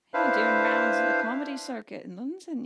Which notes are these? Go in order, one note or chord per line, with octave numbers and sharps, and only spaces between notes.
D4 E4 B4 C5 F5